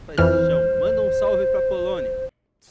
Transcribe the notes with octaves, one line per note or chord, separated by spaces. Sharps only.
F2 E3 C5 F6